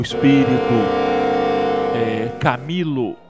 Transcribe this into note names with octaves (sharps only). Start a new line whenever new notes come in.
G2 D3 A#3 C4 F#4